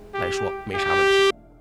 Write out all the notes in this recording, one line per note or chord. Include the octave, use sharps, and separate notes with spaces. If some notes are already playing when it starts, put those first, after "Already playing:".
G4
G4